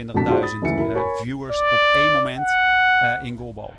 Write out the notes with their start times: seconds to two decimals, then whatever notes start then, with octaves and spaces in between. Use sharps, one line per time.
0.14 E1 F2 D3 F#4 A5 B6
0.28 D#4 F4 F#4 G#4 C5 D5
0.41 B5 D#6 A6
0.62 F#1 D2 E3 E5 C#7
0.78 E4 A#4
0.94 A#4 C#5 G#5 B5
1.51 D5
2.37 F#5